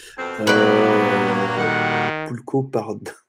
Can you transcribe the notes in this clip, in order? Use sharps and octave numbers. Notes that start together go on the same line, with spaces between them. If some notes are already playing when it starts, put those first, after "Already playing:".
F2 B2 C4
A#2 F#3 G3 A#3 B3 F#4 B4 D5
A2 D#3 F#5